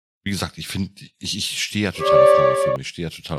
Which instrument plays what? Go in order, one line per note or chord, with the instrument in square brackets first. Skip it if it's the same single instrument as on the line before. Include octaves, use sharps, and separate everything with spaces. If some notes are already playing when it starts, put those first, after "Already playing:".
[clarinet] G4 [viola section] C#5 D5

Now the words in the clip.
wie gesagt, ich finde, ich, ich stehe ja total auf Horrorfilme, ich stehe ja total